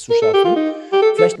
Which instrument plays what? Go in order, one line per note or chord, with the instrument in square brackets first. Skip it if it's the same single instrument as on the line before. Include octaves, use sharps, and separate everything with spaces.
[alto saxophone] A#4
A4
G4
F4
D#4
G4
A4
A4